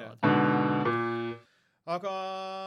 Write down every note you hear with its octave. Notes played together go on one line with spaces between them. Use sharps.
G#2 B2 D3
A#2